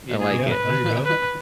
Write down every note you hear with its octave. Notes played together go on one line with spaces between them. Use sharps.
G#4
B4
B4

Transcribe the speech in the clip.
I know? like yeah, it. there you go.